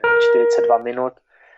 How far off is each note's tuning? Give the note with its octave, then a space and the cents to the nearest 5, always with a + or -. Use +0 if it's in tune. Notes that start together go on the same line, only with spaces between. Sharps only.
A#4 +20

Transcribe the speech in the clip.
42 minut,